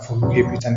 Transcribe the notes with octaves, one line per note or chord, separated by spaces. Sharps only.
F#1 E2 B2 F#3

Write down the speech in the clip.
fogjuk építeni,